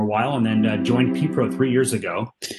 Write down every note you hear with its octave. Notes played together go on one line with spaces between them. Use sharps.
F#3 C4 E4 G4